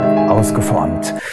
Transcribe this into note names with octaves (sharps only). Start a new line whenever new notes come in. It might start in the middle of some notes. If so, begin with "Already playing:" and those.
Already playing: C3 D#3 G#3 D#4 E5
G#5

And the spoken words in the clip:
ausgeformt.